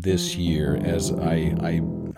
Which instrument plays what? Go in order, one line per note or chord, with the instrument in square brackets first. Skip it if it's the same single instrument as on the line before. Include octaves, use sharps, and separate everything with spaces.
[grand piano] F3
F3
F2
G1
C3
F3
E2
E1
E2
E1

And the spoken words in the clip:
this year as I I